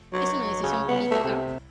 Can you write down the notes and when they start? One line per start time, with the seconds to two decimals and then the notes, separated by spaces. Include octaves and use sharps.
0.13 F#3
0.63 C#3
0.88 B3
1.11 A3
1.24 C3